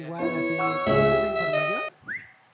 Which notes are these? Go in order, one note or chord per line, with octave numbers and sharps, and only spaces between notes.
B3 E4 C#5
F#5 C#6 E6
C#2 G#4 C#5 E5
G4
E5
D#5